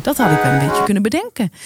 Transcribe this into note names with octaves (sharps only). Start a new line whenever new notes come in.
D#4 G#4 B4 F#5
G#3 C#4 F#4